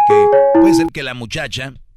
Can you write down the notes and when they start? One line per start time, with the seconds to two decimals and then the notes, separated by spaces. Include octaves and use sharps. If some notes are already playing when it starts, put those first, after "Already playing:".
Already playing: G#5
0.10 G#4
0.33 C#5
0.55 E4